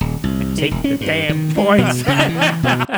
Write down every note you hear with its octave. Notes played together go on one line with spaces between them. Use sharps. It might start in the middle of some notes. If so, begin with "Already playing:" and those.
D#1
C2
D#3
E1
C#4
G2
D#3
G#3
B2
C#3
E3
B2